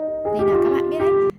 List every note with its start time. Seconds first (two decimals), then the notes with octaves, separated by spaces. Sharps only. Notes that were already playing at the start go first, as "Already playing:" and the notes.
Already playing: D#4
0.25 G#4
0.39 G4
0.52 F4
1.00 G4